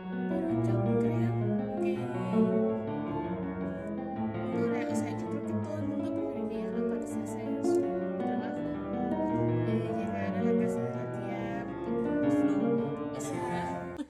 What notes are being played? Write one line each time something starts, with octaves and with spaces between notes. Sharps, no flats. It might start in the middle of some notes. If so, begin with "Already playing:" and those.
Already playing: F#3
B3
E4
A#2
G3
A#3
A#2
A#2
G#3
C4
F4
B2
F#3
A3
C4
A2
D3
F3
F#2
F#2
E3
G#3
C4
A2
F3
A#3
D4
A2
F3
A3
G#2
G#2
C#4
E4
G#4
A3
F#3
A#3
D4
A2
A3
C#4
F4
F#3
G3
B3
D4
E3
G3
B3
D#4
A#2
E3
A3
G2
G2
F#3
A#3
B2
B2
E3
G3
C4
C#3
F3
A#3
D4
C#3
G3
A#3
D3
D3
C3
F3
F2
F2